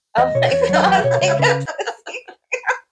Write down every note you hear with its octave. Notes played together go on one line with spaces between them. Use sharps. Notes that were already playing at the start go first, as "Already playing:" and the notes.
E2 D#5
B2 C#5
E2 C#5
F#3 C#5
C#5
E2 B4
B2 C#5
C#2 C#5
C#3 B4